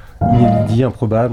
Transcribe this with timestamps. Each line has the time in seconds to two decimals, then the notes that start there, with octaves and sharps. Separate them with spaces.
0.21 G2 D#3 G3 A#3 F5
0.43 D#5